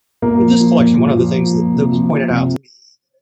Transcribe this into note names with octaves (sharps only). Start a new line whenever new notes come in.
A#2 A#3
F3
F3
A#2
A#2
F3
F3
A#2
C3
F3
F3
C3